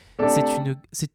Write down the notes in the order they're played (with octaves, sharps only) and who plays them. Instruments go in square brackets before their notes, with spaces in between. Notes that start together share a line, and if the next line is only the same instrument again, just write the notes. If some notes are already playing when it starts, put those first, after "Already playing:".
[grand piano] C3 A3 D4 A4 D5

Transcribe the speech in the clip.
C'est une,